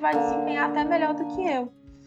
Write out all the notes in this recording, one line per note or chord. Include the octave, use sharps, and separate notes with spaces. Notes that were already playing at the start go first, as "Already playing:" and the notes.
D3 A#3